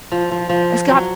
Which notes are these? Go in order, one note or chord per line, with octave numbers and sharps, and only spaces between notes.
F3
F3
F3
F#3